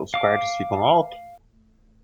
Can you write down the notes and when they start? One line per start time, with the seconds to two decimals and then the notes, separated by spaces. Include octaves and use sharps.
0.14 F5 D6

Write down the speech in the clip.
Os quartos ficam no alto?